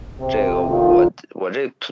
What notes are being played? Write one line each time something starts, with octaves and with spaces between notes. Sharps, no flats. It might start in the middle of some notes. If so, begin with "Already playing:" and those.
C3
D#3 A3 D4 F4